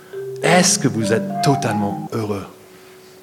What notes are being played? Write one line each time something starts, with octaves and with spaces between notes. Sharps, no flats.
C3 G4
F3 G#3 G#4
D3
G3 A#3 D4 D5
D3 F5
G5
F3 G#3 D#4
G#5
D#3 G5